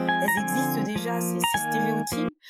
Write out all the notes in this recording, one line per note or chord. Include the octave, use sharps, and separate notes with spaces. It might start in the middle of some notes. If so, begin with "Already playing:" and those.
Already playing: F3 G#3 C4
G#5
A#5
D3 F3 C4 G#5
F3 A#3
A#5
D#3 A#3 G#5
F3 A#3